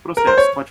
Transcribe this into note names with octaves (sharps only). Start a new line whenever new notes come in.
A#4
C5
C#5